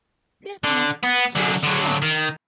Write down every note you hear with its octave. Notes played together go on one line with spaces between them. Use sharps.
D3
B3
F#2 D3
D3 F#3
D#3